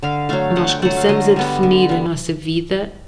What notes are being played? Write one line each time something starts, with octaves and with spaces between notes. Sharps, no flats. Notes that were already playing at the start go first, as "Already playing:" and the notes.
D3 F5
F#3 A3 F5
D3 F#5
G5
F#3 A3 F#5
F5
D3 D#5
G3 B3
D3
G3 B3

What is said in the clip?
nós começamos a definir a nossa vida